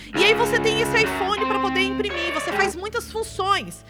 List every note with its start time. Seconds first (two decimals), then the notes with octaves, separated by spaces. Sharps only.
0.14 C#2 C#3
1.03 F#2 F#3
1.38 C4 C6
2.10 C#5 D5
2.51 G#3 G4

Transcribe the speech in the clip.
E aí você tem esse iPhone para poder imprimir. Você faz muitas funções